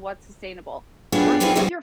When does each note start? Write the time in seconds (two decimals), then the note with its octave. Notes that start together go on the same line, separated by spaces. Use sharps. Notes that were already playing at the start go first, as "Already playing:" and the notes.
1.12 B3 D4 F4 G4 G#4 C#5
1.40 F#3 G3 C4 F4 G#4 B4
1.55 A#2 C#3 F3 G3 F#4